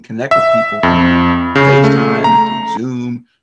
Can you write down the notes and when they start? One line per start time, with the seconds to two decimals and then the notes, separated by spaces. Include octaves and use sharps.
0.31 E5
0.83 F2
1.55 C#3
1.84 A3
2.24 A#5